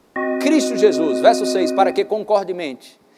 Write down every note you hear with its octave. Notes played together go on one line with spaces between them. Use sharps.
C4 F#4 D#5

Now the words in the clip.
Cristo Jesus, verso 6, para que concordemente,